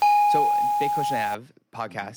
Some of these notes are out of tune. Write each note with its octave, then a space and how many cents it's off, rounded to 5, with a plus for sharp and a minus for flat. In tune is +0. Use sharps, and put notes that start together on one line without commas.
G#5 -5